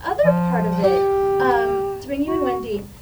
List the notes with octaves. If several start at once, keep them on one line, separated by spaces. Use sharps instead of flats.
F3
G4
F#4